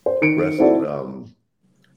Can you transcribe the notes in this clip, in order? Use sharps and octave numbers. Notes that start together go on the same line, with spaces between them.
C5
D#3 C#7 D7
C4 D#4 E4 F#4 A4 D5